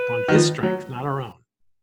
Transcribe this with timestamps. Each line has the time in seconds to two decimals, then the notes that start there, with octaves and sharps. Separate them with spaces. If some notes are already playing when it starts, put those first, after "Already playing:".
Already playing: B4
0.28 D#3
0.35 F3
0.63 F#3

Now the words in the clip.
upon His strength, not our own.